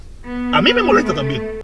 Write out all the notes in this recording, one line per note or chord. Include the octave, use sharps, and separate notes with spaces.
B3
B3
A3